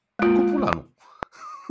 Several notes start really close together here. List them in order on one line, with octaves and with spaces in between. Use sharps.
G#3 F4 A#3